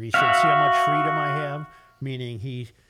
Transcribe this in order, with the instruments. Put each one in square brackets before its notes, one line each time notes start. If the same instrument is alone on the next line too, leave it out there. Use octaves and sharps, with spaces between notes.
[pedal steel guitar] F#4 E5 F5